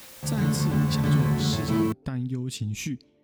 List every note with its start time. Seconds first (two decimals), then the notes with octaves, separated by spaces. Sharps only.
0.23 D2
0.38 D3 A3
0.54 D2
0.71 D3 A3
0.88 D2
1.04 D3 A3
1.19 D2
1.36 D3 A3
1.52 A2
1.68 A3 E4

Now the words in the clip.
再次加重了市场的担忧情绪。